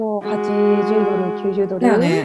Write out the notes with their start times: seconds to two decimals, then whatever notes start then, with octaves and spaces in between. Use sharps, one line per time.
0.21 G#3 F#4